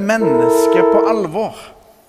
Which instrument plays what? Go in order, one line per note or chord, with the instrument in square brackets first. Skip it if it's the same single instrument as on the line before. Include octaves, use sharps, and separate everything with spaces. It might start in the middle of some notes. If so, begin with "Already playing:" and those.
[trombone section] E4 A4 A#4